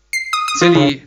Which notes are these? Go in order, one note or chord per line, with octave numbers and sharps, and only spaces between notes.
C7
D#6
D#6
F4
C#3